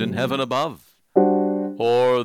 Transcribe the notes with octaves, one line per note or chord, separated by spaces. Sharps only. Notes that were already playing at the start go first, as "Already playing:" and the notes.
Already playing: C3 F#3 A3
G3 D4 F#4 C5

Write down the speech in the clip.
in heaven above, or